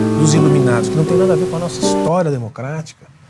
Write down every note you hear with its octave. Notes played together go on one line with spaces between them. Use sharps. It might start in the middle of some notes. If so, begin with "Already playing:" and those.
Already playing: A2 A3 D#4 G4
G3 C4 F#4
C3 F#3 C4 F#4 A#4
G3 D4 G4 A#4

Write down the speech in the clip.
dos iluminados, que não tem nada a ver com a nossa história democrática.